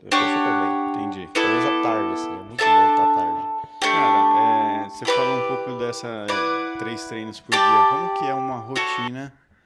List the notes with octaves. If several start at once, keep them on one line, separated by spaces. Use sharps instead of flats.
D4 G4 C#5 F#5
B3 E4 A4 D5
D4 A4 E5 A5
A3 D4 G4
E4 G4 B4 D5
E4 B4 D5 F#5
G4 D5 A5
D4 F#4 A4 C#5